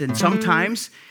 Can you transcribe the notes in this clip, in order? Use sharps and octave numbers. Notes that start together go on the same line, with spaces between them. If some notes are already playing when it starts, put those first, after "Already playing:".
A2
G3
A3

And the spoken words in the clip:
And sometimes